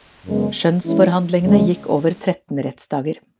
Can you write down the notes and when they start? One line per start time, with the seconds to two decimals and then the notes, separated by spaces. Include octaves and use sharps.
0.26 F#2 C#3 G#3 B3
0.84 E3 G#3 C#4 E4
1.42 E2 C#3 G#3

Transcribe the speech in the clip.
skjønnsforhandlingene gikk over 13 rettsdager.